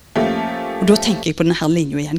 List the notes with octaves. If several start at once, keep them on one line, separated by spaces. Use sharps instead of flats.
F3 A3 A#3 C#4 G4